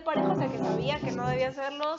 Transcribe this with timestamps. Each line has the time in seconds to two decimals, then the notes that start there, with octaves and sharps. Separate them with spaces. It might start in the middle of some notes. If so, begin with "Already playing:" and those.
0.15 E3 G3 C4 F#4
0.37 C3
0.59 E3 G3 C4 F#4
0.80 D2
1.03 C3 F#3
1.24 D2